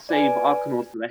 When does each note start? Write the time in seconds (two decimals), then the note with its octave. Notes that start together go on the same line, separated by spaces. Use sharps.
0.09 D5
0.13 G#5
0.17 B4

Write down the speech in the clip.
save Arkanauts that